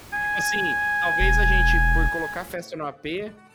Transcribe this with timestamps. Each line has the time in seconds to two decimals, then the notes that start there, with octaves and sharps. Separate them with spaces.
0.13 G#5
1.20 E1